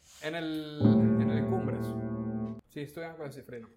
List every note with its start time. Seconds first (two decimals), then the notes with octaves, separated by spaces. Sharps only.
0.80 D#1 A2